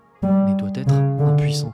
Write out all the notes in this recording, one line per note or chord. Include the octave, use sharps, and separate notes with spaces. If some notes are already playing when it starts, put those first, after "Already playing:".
G3
C#3
D3